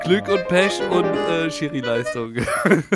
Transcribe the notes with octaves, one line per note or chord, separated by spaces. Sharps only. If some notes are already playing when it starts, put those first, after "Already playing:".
Already playing: D5 D#5 F5
D5
C5 D#5
C5
G#4 D5
D#5
F4
G3 B4
G#3 G4
D4 G4
D4 G#4
B4
B4
D#5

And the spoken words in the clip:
Glück Ja. und Pech und äh, Schiri-Leistung.